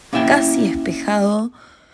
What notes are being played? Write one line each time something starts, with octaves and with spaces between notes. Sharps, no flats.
A#3 C#4 E4 E5 G5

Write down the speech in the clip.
casi espejado,